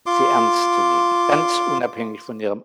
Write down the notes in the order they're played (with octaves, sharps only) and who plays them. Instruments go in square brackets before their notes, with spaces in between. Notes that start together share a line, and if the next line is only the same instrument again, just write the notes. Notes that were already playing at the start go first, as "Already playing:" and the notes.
[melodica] F4 C6 D6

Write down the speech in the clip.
sie ernst zu nehmen, ganz unabhängig von ihrem